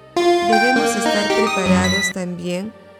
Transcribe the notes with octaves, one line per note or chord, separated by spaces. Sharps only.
F4
G5
A#3
D#4
G4
D#6
F#2
B6